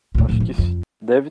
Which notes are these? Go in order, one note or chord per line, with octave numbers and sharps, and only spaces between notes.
D2 A2
A2 F3
F3
F2